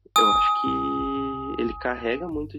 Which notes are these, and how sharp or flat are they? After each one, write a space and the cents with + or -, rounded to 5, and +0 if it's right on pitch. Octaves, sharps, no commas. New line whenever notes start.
G#5 +0 D#6 +15